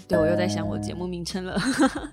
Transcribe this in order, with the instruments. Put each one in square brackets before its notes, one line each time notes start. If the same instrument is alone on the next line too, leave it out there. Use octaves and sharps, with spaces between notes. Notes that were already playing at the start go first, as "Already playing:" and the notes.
[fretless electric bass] G#2 [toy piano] D#5